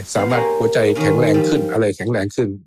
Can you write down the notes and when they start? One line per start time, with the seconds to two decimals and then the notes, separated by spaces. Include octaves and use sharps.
0.16 B3 C5 F5
0.30 A#3 C#4 G4 G#4 A#5
0.95 D#3 C#4 F4
1.34 F3 G3